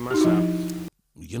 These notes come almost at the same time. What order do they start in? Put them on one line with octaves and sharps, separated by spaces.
G4 D#4 F#4 E4 F3